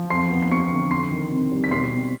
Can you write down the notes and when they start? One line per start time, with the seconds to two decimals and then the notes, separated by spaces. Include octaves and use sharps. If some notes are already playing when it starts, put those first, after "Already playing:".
Already playing: F3
0.10 F2 C6 C7
0.31 B3
0.42 C7
0.50 B3 C#6 C#7
0.71 D3
0.91 F2 C6 C7
1.11 D#3
1.31 C3
1.52 G3
1.64 B6
1.71 B2 C6 C7
1.92 C4